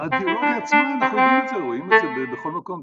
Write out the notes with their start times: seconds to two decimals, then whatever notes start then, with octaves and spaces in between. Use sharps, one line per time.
0.12 C4
0.27 E4
0.42 D4
0.72 D4
1.01 C4
1.17 C4
1.92 A3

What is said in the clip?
האידיאולוגיה עצמה, אנחנו יודעים את זה, רואים את זה בכל מקום.